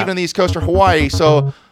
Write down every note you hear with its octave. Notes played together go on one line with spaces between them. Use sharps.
F#2
F#2
E2
F#2
E2
F#2
C#3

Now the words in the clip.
even in the East Coast or Hawaii. So.